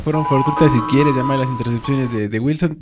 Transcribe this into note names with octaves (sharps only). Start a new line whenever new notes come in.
G#5 B5
G#5 B5
G#5 B5
A5 C#6
D#4 F#4 C#5 B5 D#6
C#6 E6
B5 D#6
B5 D#6
A5 C#6